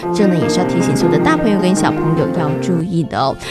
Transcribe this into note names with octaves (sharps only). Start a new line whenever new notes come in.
F3
D#4
A#3
C3
G#3
F3
D#3
D#4
G#3
D#3
F4
C4
C3
A#3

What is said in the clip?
这呢，也是要提醒所有的大朋友跟小朋友要注意的哦。